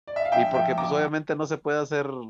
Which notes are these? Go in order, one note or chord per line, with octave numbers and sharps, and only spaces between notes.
D5
E5
F5
A#1 E5 G5
F3 E5 G5
A#1 A#5 D6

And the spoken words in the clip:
Y porque pues obviamente no se puede hacer